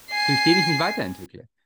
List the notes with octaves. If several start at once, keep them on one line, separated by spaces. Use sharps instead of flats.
G#5 C7